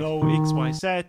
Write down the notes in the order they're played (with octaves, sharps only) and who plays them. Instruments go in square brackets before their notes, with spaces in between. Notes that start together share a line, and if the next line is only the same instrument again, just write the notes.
[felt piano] D#3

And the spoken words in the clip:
know X, Y, Z.